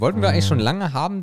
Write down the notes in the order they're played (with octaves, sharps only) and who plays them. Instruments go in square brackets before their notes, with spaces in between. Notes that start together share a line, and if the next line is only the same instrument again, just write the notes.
[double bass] G2